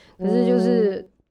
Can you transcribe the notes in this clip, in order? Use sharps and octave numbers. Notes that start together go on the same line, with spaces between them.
F#3